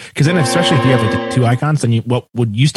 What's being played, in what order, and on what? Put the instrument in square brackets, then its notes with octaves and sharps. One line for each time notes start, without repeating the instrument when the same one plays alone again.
[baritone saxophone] A#2 [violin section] C4 C#5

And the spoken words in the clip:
Because then, especially if you have like the two icons, then you what would used